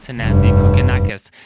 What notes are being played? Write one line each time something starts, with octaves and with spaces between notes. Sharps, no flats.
F1 G2